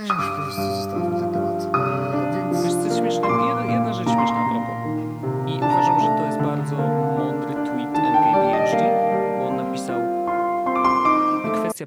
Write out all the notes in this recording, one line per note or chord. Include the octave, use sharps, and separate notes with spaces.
D#6
G2 D6
G2
F3
G2
C3 D#6
D4
F3
A#3
C6
A#2 D6
A#2
A#2 A#5
C6
A#5
A#2
D#3
C3
D4 A5
A#5
A5
A3
D3
A#3
D4
D4
D#3 A5
A5
G5
G3 D5
D#5
A#3 F5
G3
C4
F4
F4 C6
C4 C6
D6
C6
D#4 D6
A3